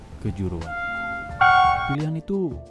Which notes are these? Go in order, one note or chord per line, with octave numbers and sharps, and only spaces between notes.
F5
F#5 G5 C#6 F6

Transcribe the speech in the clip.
kejuruan. Pilihan itu